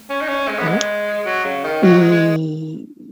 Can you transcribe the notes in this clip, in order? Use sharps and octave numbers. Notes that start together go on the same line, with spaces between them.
C#4
D#4
C#4
G#3
B3
G#3
F#3
C#3
D#3
F#3
G#3
G#3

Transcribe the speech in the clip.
¿Vale? Y,